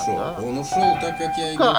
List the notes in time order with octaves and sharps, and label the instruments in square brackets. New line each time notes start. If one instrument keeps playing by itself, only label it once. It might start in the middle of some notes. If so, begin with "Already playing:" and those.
Already playing: [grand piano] G5
F#5
G5